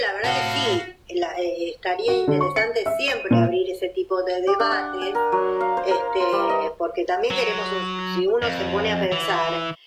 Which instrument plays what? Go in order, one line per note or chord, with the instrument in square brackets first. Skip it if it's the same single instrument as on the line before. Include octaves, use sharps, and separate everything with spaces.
[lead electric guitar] A2 [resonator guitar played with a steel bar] C3 C#5 F#5 [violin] F#4 [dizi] F5
[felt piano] F#4
D3
C#6
C#7
E5
D#7
A#2
[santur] G4
D4
F#5
G#5
A#4
F#3
F5
C5
A#4
C6
G3
D#5
[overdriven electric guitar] F#3
F2
E3